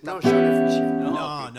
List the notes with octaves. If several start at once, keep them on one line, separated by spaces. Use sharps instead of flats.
E3 B3 C#4 G4 E5 F#5